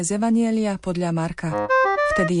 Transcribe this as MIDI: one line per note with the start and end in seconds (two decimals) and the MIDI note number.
1.50 1.65 44
1.69 1.84 72
1.84 1.95 67
1.97 2.11 74
2.11 2.27 75